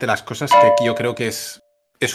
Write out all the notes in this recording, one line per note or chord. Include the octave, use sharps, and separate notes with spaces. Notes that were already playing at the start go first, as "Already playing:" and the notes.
D5 F5 B5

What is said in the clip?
de las Cosas, que yo creo que es, es